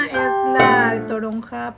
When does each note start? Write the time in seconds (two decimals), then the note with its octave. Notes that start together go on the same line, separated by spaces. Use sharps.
0.14 G4 A5 C6 G6
0.60 A#1 A3 F#5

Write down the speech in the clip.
joya. es la de toronja,